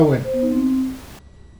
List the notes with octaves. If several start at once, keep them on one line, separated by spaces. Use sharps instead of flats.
C5
B3
D#4
C4